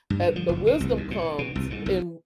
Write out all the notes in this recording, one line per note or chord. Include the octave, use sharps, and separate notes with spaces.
G2
D3
F3
F#1
B2
C2
D#2
A#2
B2
C2
G#2
B1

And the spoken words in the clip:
Uh, the wisdom comes in